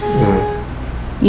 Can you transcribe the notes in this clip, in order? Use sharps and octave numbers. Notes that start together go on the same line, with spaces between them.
G#4